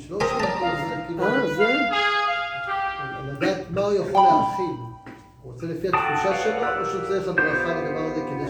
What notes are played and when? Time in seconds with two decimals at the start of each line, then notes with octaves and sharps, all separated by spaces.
0.20 C4 G4 A#4 G#5 D#6
0.40 D5 A5 A#5
0.62 F5
1.21 B4
1.58 F5
1.91 G#4
2.26 F5
2.67 G4
4.15 G5 B5
5.94 F#4 A4 G5 A5 D#6
6.31 B4 C#5 D5 F5 F#5
6.62 G4 A#4 D5 E6 F#6
7.38 B3 F4 G4 C5 G6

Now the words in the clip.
שלו, שפה הוא צריך כאילו... אה, זה? לדעת מה הוא יכול להכיל. הוא רוצה לפי התחושה שלו, או שהוא צריך הדרכה לדבר הזה כדי